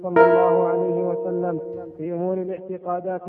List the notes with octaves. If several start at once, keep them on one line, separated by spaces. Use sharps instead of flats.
E4 A#4